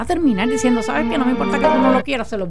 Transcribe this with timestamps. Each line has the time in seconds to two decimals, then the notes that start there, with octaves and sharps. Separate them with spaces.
0.22 A4
0.86 A#3
1.26 G3 A#4 D6
1.64 C4 D#4 C#5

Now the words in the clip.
a terminar diciendo, sabes que no me importa que tú no lo quieras, se los